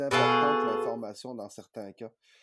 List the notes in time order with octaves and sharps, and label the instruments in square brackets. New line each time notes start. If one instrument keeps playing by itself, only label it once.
[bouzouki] B2 G#4 A4 F5